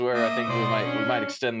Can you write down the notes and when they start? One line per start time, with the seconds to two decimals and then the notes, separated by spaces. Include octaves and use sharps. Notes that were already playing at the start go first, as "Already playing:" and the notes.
0.13 A#3 D#5 E5 D6 D#6
0.45 B2 C5 D5 D#5
0.84 C#4 D4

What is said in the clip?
where I think we might we might extend